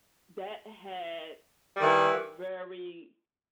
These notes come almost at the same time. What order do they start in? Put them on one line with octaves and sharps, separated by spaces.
G3 D#3 E3